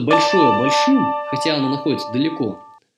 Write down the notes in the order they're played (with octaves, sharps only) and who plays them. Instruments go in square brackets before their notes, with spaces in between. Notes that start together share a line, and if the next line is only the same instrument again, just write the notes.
[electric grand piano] D5 A5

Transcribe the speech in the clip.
большое большим, хотя оно находится далеко,